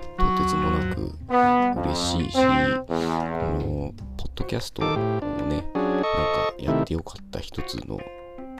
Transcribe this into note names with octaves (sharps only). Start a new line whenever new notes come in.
F#3 F#4
B3
F2
C4
E2
D#3 A4 D6
A2 G4
D4
F#3 C#4 D4 G#4
A4 D#5 C#6
C3 D#3 A3 E4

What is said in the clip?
とてつもなく嬉しいしこのポッドキャストをねなんかやってよかった一つの